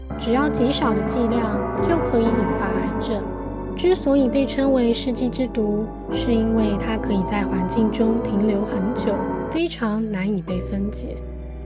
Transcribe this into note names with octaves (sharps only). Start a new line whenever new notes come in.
D2
D3 A3
D2
D3 A3
B1
B2 G3 B3
B1
B2 G3 B3
G1
F#2 F#3 A3 C4
G1
F#2 F#3 A3 C4
G1
F#2 F#3
G1
F#2 F#3
A2
F#3 A3 D4
A2
F#3 A3 D4
F#2
E3 G3
F#2
E3 G3
G2
E3 G3 B3 E4
G2
E3 G3 B3 E4
C2
C3 F#3
C2
C3 F#3
A2
G3 B3
A2
G3 B3
G1
F#2 F#3 A3
G1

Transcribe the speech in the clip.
只要极少的剂量就可以引发癌症。之所以被称为世纪之毒，是因为它可以在环境中停留很久，非常难以被分解。